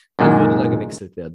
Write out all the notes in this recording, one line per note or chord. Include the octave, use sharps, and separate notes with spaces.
F#2 A#2 D#3 G#3